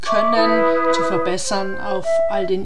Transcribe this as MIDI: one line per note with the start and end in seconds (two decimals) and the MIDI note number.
0.06 0.33 76
0.06 0.33 85
0.06 0.33 86
0.35 1.29 64
0.35 1.29 71
0.35 1.29 87
1.43 1.99 72
2.03 2.45 76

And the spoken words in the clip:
Können zu verbessern auf all den